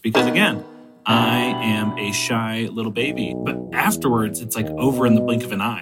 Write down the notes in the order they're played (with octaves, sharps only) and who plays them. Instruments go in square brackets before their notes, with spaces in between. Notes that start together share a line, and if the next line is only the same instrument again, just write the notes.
[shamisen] D#3 G#3 B3
[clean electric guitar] B2 B3 D4 E4 F#4 G4
[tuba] B1
E2
D#2
B2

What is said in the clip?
Because again, I am a shy little baby. But afterwards, it's like over in the blink of an eye.